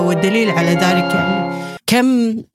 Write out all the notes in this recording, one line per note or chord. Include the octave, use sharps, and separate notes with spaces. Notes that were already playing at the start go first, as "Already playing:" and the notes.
Already playing: E3 G3
A#4
C#3 F3 C5
C#5
F5
F5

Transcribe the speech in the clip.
والدليل على ذلك يعني كم